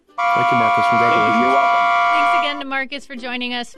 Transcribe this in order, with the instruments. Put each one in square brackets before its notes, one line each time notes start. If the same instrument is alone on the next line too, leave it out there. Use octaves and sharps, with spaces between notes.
[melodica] F5 B5 C#6 D6